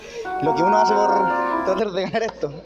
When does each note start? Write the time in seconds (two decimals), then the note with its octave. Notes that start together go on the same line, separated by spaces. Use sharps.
0.25 F#4
0.46 A#3
0.67 F#4
0.87 C4
1.09 F4
1.30 D5
1.51 E4